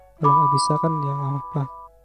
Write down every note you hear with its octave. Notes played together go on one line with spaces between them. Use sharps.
B5 D6